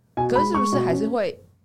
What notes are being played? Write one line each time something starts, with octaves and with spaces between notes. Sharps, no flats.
B2 G#5
G#3 B5
G#3 C#6
B2
C#4